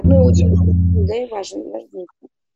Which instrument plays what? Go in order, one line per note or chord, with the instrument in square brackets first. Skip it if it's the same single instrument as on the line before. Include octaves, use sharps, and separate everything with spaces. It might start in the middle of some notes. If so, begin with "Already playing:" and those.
[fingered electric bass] F2 G#2